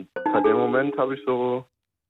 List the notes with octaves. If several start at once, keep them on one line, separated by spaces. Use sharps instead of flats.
C5
D#4
D4
G#4